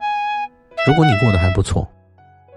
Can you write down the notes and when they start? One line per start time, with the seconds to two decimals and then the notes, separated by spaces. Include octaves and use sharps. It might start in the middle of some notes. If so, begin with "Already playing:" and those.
Already playing: G#5
0.77 E5
0.89 F#5
1.01 F#5
1.12 E5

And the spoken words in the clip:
如果你过得还不错，